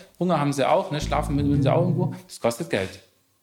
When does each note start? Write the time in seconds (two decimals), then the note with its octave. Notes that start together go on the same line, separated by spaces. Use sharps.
1.02 A1
1.38 D#2 G#2
1.55 B2 D3 D#3 C4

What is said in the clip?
Hunger haben sie auch, ne? schlafen müssen sie auch irgendwo. Das kostet Geld.